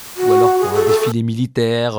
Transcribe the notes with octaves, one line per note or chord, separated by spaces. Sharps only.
F#4
G#4
A4
A4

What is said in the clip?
ou alors pour un défilé militaire.